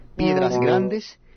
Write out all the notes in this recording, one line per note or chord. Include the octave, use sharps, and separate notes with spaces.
F#3
B2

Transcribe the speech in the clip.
piedras grandes,